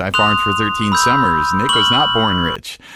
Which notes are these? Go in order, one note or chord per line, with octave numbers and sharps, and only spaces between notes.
C6 D#6 F#6 F7
B5 E6 G6
C#6 F6 F#7